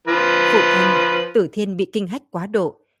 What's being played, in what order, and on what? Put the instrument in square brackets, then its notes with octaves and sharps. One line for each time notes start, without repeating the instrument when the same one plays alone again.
[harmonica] F3 B4